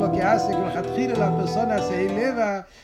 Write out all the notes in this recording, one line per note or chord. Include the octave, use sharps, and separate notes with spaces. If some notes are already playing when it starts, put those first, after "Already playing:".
Already playing: E2 B2 D4 E4 F4
E4
B3
F4
E4 F4
G4
B2
G4
E2 A4
B3
D4 B4
F3